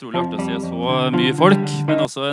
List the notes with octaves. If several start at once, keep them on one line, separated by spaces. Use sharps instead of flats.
F2 F3
F2 G3
F2
D3
D3 F3
D3
G3
D3
D3 D#3 D#4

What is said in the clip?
utrolig artig å se så mye folk, men også